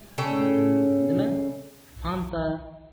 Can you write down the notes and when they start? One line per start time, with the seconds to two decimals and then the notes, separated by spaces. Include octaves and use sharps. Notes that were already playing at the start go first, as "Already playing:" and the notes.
0.18 C#3 C#4 A4 G5